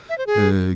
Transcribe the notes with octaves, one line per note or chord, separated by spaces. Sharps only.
E5
C5
G#4